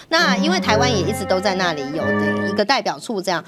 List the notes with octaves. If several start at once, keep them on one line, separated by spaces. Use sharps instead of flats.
F#3 G3
F#2 C#3
C4
G#2 D5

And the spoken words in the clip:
那因为台湾也一直都在那里有等于一个代表处这样。